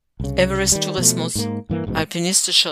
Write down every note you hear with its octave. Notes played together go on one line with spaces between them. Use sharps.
C2 C#3
D#3 G3
B2 F3 A3
G#2 A#3
G2 E3 A#3
A1 G#2 B2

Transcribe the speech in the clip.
Everest-Tourismus, alpinistische